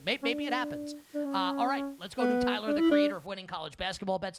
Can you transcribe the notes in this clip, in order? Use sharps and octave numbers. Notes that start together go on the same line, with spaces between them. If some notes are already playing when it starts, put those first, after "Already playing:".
C#4
D4
D4
C#4
B3
D4
E4
D4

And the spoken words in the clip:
Maybe it happens. Uh, all right, let's go to Tyler, the creator of winning college basketball bets.